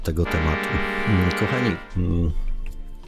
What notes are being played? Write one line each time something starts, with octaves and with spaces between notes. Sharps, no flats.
G3 G#3 A#3 D4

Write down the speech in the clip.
tego tematu. Mm, kochani, mm,